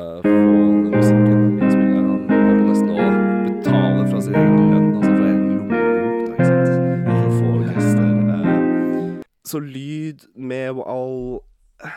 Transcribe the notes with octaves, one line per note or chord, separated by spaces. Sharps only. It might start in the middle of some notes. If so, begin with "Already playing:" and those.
G#3 D#4 G#4 C5
A#2 G#3 D#4 G4 C5
G3 C4 D#4
G#3 C4 D#4 A#4
G3 A#3 F4 G#4
C3 G3 D4
D#3 G#3 D#4 A#4
G3 C4 D#4
A#3 F4 A#4
C3 F3 C4 F4 C5
A#2 F3 A#3
A#2 G#3 D4
F3 C4 D#4 G4